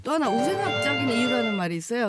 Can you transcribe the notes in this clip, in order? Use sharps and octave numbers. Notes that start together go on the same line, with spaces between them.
E3 G3 G5
D3 F3
A#2 D3
A#2 D3 F5
A#2
A2
A#2
C#3 F5
D3
C#3